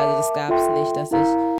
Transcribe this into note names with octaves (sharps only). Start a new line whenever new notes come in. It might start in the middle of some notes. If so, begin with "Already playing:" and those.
Already playing: A#4 E5 A5 D6
F4 A4 E5 G5 C6
E4 A#4 F5 A#5